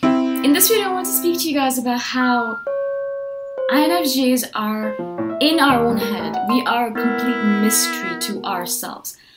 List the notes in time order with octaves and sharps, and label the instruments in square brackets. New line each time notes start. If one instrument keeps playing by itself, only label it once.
[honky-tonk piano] C4 E4
[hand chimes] F6
C#5
C5
[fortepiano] C5
F3
A2
E5
C#5
D#2
G2
A#4
A1
F#5
C6
[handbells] B3 A#4 [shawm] E4